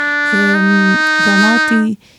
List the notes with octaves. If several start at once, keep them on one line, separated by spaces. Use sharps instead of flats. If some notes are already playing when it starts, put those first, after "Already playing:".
Already playing: D4
D#4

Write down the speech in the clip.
אה, ואמרתי,